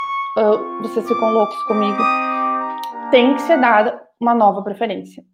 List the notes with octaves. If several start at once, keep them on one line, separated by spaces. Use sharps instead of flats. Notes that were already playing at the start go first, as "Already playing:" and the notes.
Already playing: C#6
C4 F4 C#6
D6
C4 D#4 G4 D6
D#6
D6
A#5
A#3 D4 G4 A#5
F#5